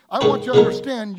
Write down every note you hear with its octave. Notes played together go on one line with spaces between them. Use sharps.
G#2 D#3 F#4 B4 G5
C#3 E3 F#3 G#3 B3 A#4